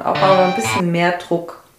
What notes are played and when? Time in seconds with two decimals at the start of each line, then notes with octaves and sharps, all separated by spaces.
0.15 D3
0.31 G5
0.64 A2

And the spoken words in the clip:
Auch aber ein bisschen mehr Druck